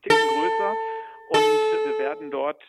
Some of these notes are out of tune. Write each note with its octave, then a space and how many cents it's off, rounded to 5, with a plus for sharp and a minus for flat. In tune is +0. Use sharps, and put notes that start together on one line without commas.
A4 +25
A4 -20